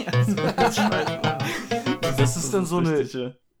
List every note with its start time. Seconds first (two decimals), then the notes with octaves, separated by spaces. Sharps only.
0.13 B2
0.37 D#3
0.60 A#3
0.77 G#3
0.92 F#3
1.07 E3
1.24 D#3
1.40 C#3
1.71 A#3
1.86 F#3
2.03 E3
2.18 B2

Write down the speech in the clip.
Ja, das, scheiße, das, das, ist, dann so eine,